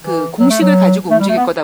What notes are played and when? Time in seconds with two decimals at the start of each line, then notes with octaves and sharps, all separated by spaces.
0.03 E3
0.39 F#3
0.50 A3
0.62 F#3
1.10 A3
1.19 G3
1.28 A3
1.37 B3